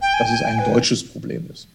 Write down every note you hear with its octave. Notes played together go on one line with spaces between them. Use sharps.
G5
G#5
G#5
G5
B4